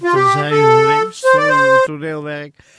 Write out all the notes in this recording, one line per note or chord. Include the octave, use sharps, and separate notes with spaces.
F4
G4
A4
C5
D5
C5